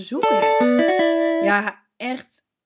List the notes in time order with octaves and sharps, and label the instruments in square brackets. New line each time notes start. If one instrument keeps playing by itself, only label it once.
[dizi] B4
[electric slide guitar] A4 [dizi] D5
[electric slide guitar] A4
B3
E4
F#4
E4